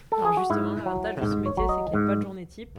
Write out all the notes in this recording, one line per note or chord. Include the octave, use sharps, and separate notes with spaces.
A4
G#4
F#4
G#2 E4
F#3
G#2
C#5
F#3
D#5
G#2